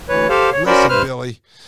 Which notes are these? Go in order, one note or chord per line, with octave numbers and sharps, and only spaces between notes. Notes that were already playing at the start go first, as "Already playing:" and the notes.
D2 E3 B4 C#5
G4 A4 C5 F5
C#5
C#4 F#4 A#4 C5 D5 B5
G2 B4 C5 F6